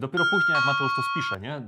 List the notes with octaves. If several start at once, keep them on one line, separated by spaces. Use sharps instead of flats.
F6
C#6